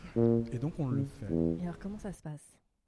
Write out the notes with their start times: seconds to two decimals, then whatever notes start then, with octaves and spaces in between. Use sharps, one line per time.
0.16 A#2
0.91 C#3
1.29 E2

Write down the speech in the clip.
Et donc, on le fait. Et alors, comment ça se passe?